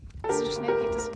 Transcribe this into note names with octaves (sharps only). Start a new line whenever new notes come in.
A4
D3 G4 A#4
D2
G4 A#4
D2
A#4